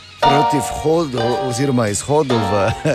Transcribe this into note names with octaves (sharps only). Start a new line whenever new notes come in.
A#3 A#4 D5 F5 F#5
D5 G5
A#3 C4 G#4 A4